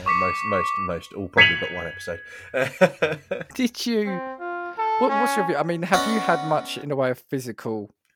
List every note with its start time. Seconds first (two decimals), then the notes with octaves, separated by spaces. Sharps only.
0.06 C#6 D6 B6 C#7
1.38 G#6 B6 C#7 D#7 F7 F#7
4.06 C4
4.40 F4
4.78 A4
5.09 C#4
5.93 B3 C#4 F#4 D5 D#5 D#6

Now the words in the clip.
most, most, most, all probably but one episode. Did you? What, what's your view? I mean, have you had much in the way of physical